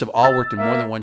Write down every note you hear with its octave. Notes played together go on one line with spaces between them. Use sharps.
E6 A6
A#3 E5